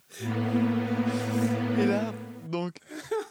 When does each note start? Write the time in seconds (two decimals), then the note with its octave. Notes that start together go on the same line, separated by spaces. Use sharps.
0.19 A2 A#3 B3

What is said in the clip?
Et là, donc,